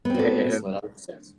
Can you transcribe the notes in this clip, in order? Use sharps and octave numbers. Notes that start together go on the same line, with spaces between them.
B3 C4 F#4 A4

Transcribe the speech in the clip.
É, é, acelerar o processo.